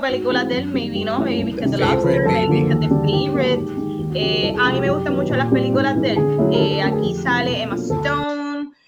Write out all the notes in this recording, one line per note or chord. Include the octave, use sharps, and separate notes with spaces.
G#2 F#4
E3 G#3 C4
F#2
D#3 G3
G2 G4
E3 A3 C#4 F4
C2
C3 D#3 G3
C#2 A4
C5
C#3 F3 B4
F#2 A4
D3 F3 A#3
D#2
D3 G3
G#2 G4
D#3 F#3 A#3
G#2
D#3 G#3
D#2 G4
F#4
C#3 F#3 G4
A#4
C2 A4
G#4
C3 F3 G#3 G4
G4
F#2 G4
D#3 F#3 B3 D#4
A#2
G3 C4
G#2
E3 G#3
D3 G#4
F#3 A3 C#4 E4
A#4
D3 A4
A4
F#3 A3 A#4
G#4
F2 G4
C3 E3 G#3 C4
B2 A4
F#3 A#3 D4 F4
D2 A4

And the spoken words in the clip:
películas de él, maybe no, maybe viste The, The maybe viste The Favorite. Eh, a mí me gustan mucho las películas de él. Eh, aquí sale Emma Stone,